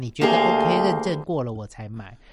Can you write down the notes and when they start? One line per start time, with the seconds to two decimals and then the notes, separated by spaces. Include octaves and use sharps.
0.21 D2 A#3 G4 G#4